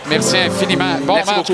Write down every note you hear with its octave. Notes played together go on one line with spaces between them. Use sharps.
E2 C3 F#3 A3
C4
G#2 F#3
C#2 C#3 G#3 C#4
D#3 G#3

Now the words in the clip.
Merci infiniment. Bon Merci match beaucoup.